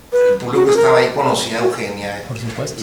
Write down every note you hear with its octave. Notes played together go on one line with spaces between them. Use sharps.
B4
F#4
G#4
A#4
F#4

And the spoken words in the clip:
el público que estaba ahí conocía a Eugenia Por supuesto.